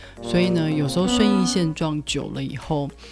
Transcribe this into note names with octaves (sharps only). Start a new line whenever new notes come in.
A#2 G3
A#2 C#3 C4
B3 C#4